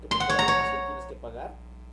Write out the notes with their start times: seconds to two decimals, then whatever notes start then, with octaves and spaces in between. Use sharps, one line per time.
0.11 C6
0.20 F#5
0.29 C#5
0.39 A#5
0.48 C#5